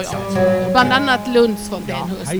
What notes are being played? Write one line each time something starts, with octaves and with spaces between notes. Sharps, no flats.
G3
F#3
G#3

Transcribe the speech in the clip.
insatser där. Och, Bland annat Lunds fontänshus, hej.